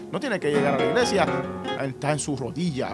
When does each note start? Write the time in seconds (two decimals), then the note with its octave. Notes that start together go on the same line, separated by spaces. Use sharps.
0.54 D#3 F#3 A3 B3
0.79 E4 F#4 A#4 C#5 E5 F5
1.00 F#2 C4 G#5
1.27 C#3 F3 C4 F#4 G4
1.43 F#2
1.64 C4 G#4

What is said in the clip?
No tiene que llegar a la iglesia. Está en su rodilla.